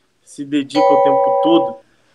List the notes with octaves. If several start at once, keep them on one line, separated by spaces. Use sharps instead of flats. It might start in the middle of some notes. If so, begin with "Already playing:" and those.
B4 C#5 G5 B5